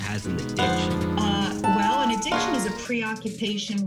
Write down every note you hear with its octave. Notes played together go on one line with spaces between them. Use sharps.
G#2 B2
F2 D3 B3 C5
E4 F#5 A5
A#2 F4 F#4 G#4 A#4